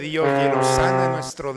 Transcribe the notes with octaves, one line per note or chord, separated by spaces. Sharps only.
C#3
C3